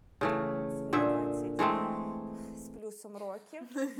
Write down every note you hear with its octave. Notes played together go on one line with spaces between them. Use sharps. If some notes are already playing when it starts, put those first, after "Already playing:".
C#3 E3 A3
A#2 D3 G#4 E5
E3 G#3 A3 C4